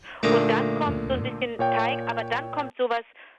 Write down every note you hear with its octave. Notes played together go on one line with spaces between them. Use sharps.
A#2 D3 A3 A#3 D4 D#4
A#2 C#5 G5